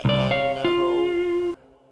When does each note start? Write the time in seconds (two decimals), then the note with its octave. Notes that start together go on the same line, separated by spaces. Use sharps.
0.05 C2 D5
0.31 C#5 F5
0.65 F4